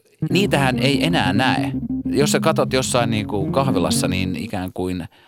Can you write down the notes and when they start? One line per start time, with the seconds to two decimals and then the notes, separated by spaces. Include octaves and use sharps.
0.22 D#3
0.30 C3 F3
0.46 C#2
0.52 F#3
0.62 C#2
0.73 C3 A#3
0.93 C#2 C4
1.10 C#2
1.25 C3 C4
1.35 C#4
1.42 C3 C4
1.57 C3 C#4
1.73 C#2 C4
1.82 A#3
1.89 C#2 C4
2.05 C#2 C4
2.20 C3 G#3
2.36 C3
2.52 C3
2.68 C#2
2.84 F#1
3.00 C#3
3.16 F#1
3.32 F#1
3.40 D#3
3.48 F#1 F3
3.64 F#2
3.69 C4
3.79 F#1
3.90 A#3
3.95 C#3
4.11 F#1